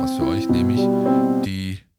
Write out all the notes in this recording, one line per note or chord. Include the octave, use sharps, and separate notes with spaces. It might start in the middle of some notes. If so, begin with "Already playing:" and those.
Already playing: C4
E4
B2
G3
C4